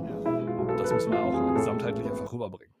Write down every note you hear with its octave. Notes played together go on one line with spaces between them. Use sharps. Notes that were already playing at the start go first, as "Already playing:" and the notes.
Already playing: A1 G#2 E3 F3
G#3
B2 E4
G#3
F4
B1
A4
B3
B4
E3 A4
A3
F4
F2
G#4
F2
G#4
A2 A4
G#3
A1
B3